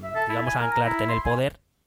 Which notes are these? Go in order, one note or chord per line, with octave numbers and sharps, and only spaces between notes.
E5
A4
E4
G#5
A#4
A#5
E4
C6
G#5